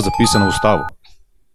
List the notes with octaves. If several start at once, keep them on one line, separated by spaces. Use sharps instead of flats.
G#5
A5
D#6
F#6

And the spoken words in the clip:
zapisano v ustavo.